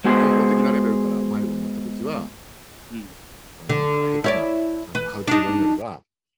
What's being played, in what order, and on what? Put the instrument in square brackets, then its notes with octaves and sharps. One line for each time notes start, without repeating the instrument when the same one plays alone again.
[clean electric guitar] G#3 B3 F#4 G#4 C5
[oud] D3
E4 C#5 D5
B4
D4 D#4